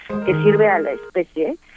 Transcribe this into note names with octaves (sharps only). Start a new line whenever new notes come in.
G#3 C5
A#4
D#3 G#4
A#4
G#3 G#4